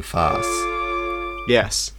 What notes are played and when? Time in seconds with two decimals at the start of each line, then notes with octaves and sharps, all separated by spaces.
0.17 F4 A4 C#5 D6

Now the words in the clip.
farce. Yes,